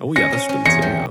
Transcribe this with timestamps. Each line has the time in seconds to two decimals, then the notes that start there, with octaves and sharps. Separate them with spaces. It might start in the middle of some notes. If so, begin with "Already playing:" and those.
0.16 C#4 A#6 C#7
0.33 C#4
0.49 C#4
0.65 E2 A#6 C#7
0.82 G3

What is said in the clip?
Oh ja, das stimmt, ja, ja.